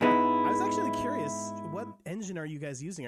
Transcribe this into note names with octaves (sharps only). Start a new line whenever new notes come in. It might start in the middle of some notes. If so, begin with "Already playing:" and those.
G#2 G#3 B3 D#4 E4